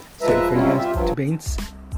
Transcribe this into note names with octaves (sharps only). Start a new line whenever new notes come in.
F3 G#3 B4 E5 A#5
G#2 C3 G3 C#4 E4 F4
F4 G4 E5
G2 F3 F#3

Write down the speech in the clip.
Steady Freddy has to Baynes.